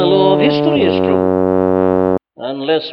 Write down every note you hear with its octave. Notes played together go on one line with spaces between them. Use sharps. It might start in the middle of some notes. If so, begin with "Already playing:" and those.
Already playing: D3
F#2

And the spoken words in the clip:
law of history is true, unless